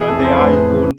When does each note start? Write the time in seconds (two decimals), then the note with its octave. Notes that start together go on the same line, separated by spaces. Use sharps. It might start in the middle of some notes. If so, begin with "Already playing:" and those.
Already playing: E3 E4 G#4
0.08 F2 A4
0.25 C5
0.40 A2 B4
0.71 E3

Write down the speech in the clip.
know they are important